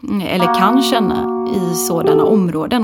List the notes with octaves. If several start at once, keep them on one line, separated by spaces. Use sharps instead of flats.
A#3 F#4
G4 A4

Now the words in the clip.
eller kan känna i sådana områden.